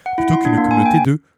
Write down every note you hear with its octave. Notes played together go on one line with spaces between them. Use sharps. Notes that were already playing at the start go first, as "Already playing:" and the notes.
F#5
E4
C6
D4
A#3
G#5
G5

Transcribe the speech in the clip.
plutôt qu'une communauté de